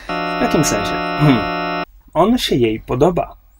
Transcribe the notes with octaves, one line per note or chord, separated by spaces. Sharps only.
F3 D4 F#4 D#5 F5 E6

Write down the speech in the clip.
W jakim sensie? On się jej podoba.